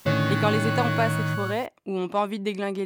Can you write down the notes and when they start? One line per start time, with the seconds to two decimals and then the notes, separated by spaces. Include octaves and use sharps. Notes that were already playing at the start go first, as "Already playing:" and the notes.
0.06 A2 D3 D#3 C#4 C#5 F#6